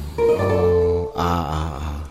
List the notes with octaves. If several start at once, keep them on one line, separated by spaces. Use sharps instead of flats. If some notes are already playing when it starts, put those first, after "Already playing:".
A#4
D#5
D5
A4